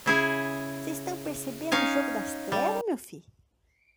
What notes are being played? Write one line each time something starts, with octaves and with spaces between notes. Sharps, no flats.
C#3 E4 G#4
C#4 D#4 F5 G#5
G3